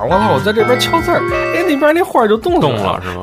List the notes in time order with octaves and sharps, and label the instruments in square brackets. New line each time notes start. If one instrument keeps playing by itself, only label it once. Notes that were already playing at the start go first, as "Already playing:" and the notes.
[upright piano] A#5 B5 [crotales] F6 G6
[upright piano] A#2 [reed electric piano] G#3 [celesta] F#5 E6 [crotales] G6 C#7
[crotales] B6
[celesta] F4 G4 C#6
[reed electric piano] C#5 D#5 [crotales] D6 B6 E7